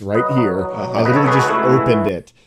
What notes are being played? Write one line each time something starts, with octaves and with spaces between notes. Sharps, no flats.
F#3 B4 D#5
F#3
F#3
F#3
C#3 B4 D#5
A4 C#5
G#3 G#4 B4
F#4
A3 E4
E3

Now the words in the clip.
right here. I uh-huh. literally just opened it